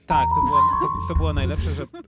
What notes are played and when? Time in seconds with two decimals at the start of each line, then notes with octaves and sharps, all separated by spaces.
0.10 E2 A#5
0.31 B5
0.41 F2
0.53 C6
0.73 E2 C#6
0.95 F2
1.15 E2
1.36 F2
1.57 E2